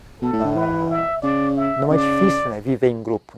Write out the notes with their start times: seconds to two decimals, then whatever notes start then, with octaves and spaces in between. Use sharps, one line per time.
0.22 B2 A4
0.33 A2
0.44 D3
0.55 E3 B4
0.90 E5
1.22 C#3 D5
1.57 E5
1.90 C#3 D5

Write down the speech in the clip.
Ah, não é difícil né? viver em grupo.